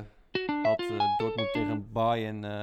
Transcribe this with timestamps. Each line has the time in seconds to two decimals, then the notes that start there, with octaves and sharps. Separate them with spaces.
0.35 F#4
0.49 D4
0.65 E5
0.79 F4
1.00 G#5
1.20 A4
1.38 C#5
1.55 D4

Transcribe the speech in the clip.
had Dortmund tegen Bayern